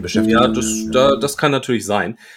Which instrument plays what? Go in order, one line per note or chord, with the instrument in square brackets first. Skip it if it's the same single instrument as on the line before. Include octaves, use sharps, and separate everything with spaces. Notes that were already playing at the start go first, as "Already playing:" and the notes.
[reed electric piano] A3 E4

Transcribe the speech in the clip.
beschäftigt. Ja, das, ja. Da, das kann natürlich sein.